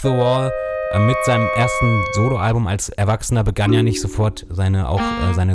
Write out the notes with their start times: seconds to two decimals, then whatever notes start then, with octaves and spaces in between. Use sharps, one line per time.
0.05 C5 D#5
0.95 C#6
3.66 D4 E4 F#4
4.97 A#3 G5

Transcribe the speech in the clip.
the Wall, äh, mit seinem ersten Soloalbum als Erwachsener begann ja nicht sofort seine auch äh, seine